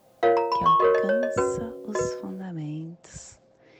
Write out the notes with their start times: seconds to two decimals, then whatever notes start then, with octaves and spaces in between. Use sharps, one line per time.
0.23 F4 A#4 C#5 F5
0.37 A#5
0.52 B5
0.66 C#6
0.80 F#4 A#4 C#5 D#5
0.95 D#5
1.09 C#5
1.23 D#5
1.37 C#4 F#4 B4
1.95 F#4 B4 D#5